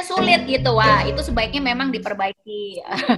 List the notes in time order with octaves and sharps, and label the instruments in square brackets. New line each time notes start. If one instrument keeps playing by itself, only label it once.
[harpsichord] E2 G#3 A#5
[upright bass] C2
[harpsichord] C#4 C5 D#5
[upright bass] F#3